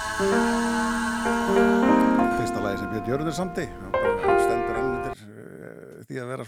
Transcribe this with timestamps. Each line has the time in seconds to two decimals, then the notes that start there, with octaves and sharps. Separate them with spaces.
0.19 G3
0.32 A#3
1.25 A#3
1.48 G3
1.56 A#3
1.83 C4
1.88 D#4
2.19 F4
3.94 C5
4.05 A#4
4.23 G4
4.28 F4
4.75 G4